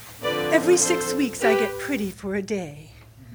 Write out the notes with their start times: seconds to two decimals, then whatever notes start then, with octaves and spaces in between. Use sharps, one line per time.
0.23 D3 F3 C4 B4 D5
0.82 A4 C5
1.41 G4 B4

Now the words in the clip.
every six weeks I get pretty for a day.